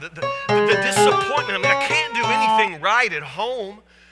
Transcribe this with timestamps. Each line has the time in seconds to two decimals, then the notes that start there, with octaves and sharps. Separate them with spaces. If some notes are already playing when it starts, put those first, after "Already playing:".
0.22 C#5
0.49 G#3
0.72 G3
0.96 G#3
1.11 G4
1.37 B4
1.63 C#4
1.90 A#4
2.23 A3